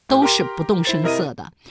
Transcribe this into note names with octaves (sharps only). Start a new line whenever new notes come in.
A2 G4
G4 A#4 G5 A#5 C6
E4 C5 A6
C3 E4 A#4 D#5 A#6 D#7